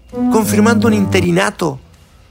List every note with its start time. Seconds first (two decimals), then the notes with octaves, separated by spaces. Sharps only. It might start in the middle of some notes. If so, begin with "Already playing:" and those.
0.14 B3
0.43 G#2
0.79 G2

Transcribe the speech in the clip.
confirmando un interinato?